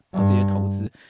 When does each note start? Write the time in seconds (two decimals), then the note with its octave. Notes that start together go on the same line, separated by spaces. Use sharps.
0.14 G2